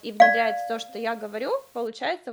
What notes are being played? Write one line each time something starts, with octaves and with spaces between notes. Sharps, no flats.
D5 F5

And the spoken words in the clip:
и внедряет то, что я говорю, получается